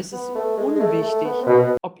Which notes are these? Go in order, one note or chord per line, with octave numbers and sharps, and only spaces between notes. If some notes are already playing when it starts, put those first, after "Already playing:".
B3
A3
G#3
G#3
A3
A3
B3
C4
B2 B3